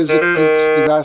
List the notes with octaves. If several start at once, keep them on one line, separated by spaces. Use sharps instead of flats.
D#3
F3
D#3